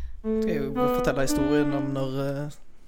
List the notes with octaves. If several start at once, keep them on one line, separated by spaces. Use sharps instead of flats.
A3
B3
D4